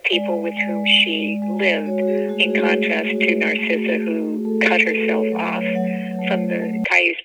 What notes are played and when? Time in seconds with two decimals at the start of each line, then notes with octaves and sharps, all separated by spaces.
0.12 G#3 D5
0.57 G#3
0.99 G#3
1.42 G#3
1.86 F#4 C#5
2.02 F#4
2.07 G#4
2.28 A3 F#4
2.50 G#4
2.72 A3
3.16 F#4
3.58 A3
4.03 A3
4.45 A3 A4
4.66 A4
4.88 A3 B4
5.11 C#5
5.31 F#3 B4
5.53 C#5
5.75 F#3 F#5
5.96 F#5
6.19 A3
6.62 A3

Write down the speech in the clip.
people with whom she lived, in contrast to Narcissa, who cut herself off from the Cayuse